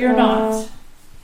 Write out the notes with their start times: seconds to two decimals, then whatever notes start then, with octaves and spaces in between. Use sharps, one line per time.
0.09 A3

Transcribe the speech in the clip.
you're not.